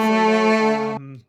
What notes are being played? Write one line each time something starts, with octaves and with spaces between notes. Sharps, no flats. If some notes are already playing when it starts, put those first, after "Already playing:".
Already playing: A3